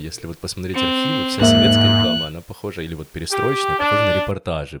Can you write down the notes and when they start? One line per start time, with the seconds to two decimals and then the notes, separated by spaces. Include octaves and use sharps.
0.74 C4
1.41 E2 G#2 A#3 E5 F#6
3.31 G4
3.79 D4